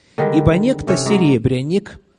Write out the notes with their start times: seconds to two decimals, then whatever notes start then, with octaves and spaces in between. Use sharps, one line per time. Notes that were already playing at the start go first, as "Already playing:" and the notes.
0.18 D3 D#3 G3 G#3
0.87 C3 C#4 A4 C#5
1.06 G#2 F#3